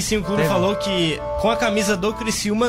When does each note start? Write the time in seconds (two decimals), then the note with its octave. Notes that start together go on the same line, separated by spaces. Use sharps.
0.22 A3 D4 A4 C5
1.15 A3 D4 A4
2.08 A3 E4 A4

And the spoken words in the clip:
sim, o clube teve. falou que com a camisa do Criciúma